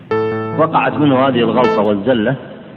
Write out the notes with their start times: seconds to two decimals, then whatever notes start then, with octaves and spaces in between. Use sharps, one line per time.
0.11 A2 A4
0.32 A2
0.53 E3
0.72 C4
0.92 A2
1.13 C4
1.33 E3
1.54 A3
1.64 A4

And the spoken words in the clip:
وقعت منه هذه الغلطة والزلة